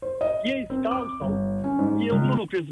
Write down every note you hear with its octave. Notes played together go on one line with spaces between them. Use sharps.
C5
D#5
C4
D6
G1
C#4
G#2
C#2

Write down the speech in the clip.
Ei stau sau... Eu nu lucrez